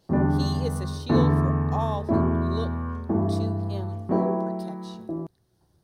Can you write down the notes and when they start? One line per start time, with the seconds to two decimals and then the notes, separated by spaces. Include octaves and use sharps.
0.09 E2 D3 G3 D4
1.09 E2 D3 A3 E4 A4
2.09 E2 B2 A3 E4
3.09 G2 E3 A3
4.09 F#3 A3 E4 G4 B4
5.09 E3